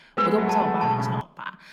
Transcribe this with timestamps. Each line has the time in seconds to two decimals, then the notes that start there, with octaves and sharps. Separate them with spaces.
0.17 G#3 B3 B4
0.38 F#3 A3
0.49 A5
0.60 F#3 A3
0.81 B2 A5
0.98 C#3